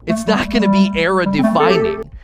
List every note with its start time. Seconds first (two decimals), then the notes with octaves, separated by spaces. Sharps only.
0.10 A3
0.27 G3
0.54 A3
0.60 G3
1.26 G3
1.38 C4
1.43 A3
1.60 A4
1.70 G4
1.75 A4